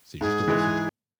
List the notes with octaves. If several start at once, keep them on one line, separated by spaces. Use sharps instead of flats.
G#2 G#4
E3 G#3